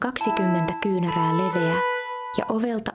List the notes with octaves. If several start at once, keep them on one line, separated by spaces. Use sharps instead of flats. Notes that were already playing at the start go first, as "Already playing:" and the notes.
E4 A5
A4 B5
B4